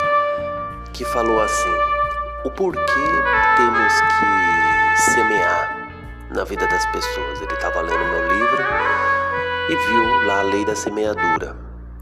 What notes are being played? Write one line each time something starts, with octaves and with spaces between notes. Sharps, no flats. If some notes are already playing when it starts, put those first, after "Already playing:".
Already playing: D5
D5
D5
C#5
B4
A4
G#4
A4
A4
B4
C#5
B4
C#5
C#5
D5
F#4
G#4
A4
B4
C#5
B4
A4